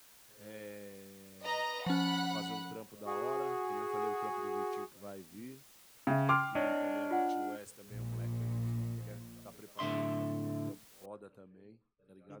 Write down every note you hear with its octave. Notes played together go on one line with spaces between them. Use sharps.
B4 D#5 A#5
F3 C#4 F#5 B5 F#6
F#4 G#4
C#3 E5 G5
G5 C6 D6 F6
D4 C#5 D#5
F4 F#5
A#1 A#2
A2 D3 E5 C6